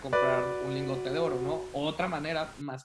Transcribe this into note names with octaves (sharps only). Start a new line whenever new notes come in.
F#4 B4 D5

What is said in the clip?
comprar un lingote de oro, ¿no? Otra manera más